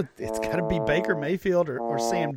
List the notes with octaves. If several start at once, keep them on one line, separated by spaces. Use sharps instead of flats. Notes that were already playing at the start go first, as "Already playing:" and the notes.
A2
A#2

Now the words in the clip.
it, has got to be Baker Mayfield or, or Sam